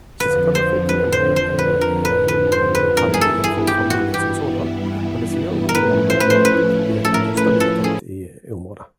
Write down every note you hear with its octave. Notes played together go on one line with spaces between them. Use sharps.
F2 D3 F3 B4
C5
B4
C5
C5
B4
A#4
B4
B4
C5
B4
G2 E3 G3 B3 E4 A#4
G#4
A4
G#4
G4
F#4
G4
A#4
A2 F3 A3 C#4 E4 B4
C5
B4
C5
B4
A4
A#4
B4
A4
G#4